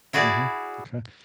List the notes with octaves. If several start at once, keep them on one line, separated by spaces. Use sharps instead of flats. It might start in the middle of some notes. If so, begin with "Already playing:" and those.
E4 F#4 G#4 D5